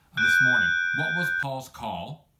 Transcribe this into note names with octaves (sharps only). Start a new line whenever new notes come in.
F#6 G6 D7